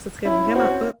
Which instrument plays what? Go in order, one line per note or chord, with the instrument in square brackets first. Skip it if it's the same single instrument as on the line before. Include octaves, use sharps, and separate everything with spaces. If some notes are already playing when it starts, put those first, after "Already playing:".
[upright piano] C#4 [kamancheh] E4
[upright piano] E4
C#4
[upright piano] C4 [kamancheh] F#4
[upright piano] C#4
C4